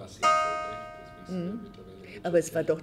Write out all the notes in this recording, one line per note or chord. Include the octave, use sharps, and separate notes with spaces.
D#4 F5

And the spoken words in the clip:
war sehr erfolgreich, das wissen mhm. wir mittlerweile. Aber es war doch